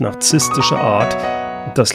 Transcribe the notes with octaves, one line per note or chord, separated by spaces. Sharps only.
B3
B2
C#6
B3 D#6
A#5 C#6
B3 D#5 F#5
F#3 C#5 E5
B3 D#5 F#5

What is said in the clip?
narzisstische Art das